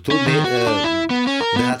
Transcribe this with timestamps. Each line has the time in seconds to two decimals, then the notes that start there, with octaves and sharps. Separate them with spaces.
0.11 C#4
0.26 D#3
0.44 F#4
0.67 D4
0.84 E4
1.10 B3
1.27 C#4
1.41 A#4
1.56 B3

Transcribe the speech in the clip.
tudni, de hát